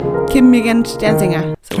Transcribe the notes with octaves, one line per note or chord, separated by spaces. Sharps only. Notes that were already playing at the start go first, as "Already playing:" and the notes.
Already playing: D#2 C#3 F3 G#3 G#4
A#4
D#3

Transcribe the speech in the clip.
Kim wir gern Sternsinger. So.